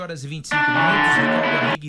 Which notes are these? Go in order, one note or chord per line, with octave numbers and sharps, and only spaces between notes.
D4
E3 F#3
D3
D#2
B3 E4
C2 C#4